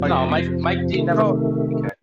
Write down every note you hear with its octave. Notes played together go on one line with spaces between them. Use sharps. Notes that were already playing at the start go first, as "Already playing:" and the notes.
Already playing: F2 C3 F3
C3 D#3 A3